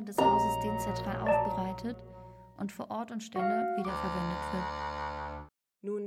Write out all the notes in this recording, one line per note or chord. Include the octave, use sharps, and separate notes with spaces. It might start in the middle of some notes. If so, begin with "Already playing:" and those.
A#1 F#3 C4 G4 A#5
D5 A5
F#4 F5
D2 D6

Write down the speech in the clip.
des Hauses dezentral aufbereitet und vor Ort und Stelle wiederverwendet wird. Nun,